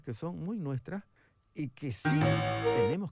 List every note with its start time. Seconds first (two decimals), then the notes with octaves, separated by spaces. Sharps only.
2.05 D#3
2.21 A1 C#5
2.65 A#4